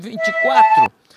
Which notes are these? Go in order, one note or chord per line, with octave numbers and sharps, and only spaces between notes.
E5
A5
A5